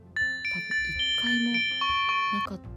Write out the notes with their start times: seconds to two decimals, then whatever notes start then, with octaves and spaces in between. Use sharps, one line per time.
0.16 A6
0.45 D7
0.71 A6
0.99 G7
1.27 A6
1.54 D7
1.81 C#6
2.09 C#6